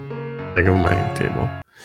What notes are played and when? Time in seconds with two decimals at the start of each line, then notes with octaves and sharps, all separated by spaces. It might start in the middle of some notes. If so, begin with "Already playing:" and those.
Already playing: C#3
0.10 A#3
0.39 F#2
0.65 F3 F5
0.76 F#5
0.87 C#5 F5
0.93 C#3
1.21 F#2